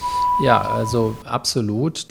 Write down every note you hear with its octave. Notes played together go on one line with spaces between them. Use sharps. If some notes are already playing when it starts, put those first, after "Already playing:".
B5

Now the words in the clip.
Ja, also absolut.